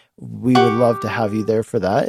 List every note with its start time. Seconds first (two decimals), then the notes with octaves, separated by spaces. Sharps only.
0.55 G4 F#5 C#6 D6